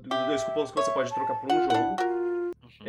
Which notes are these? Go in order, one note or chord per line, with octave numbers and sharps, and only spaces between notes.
G4 E5
C#5 E5
A5
F4 F#5
D4 E4 F#5
F4 F#4 A#4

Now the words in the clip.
Dois cupons que você pode trocar por um jogo. Uhum.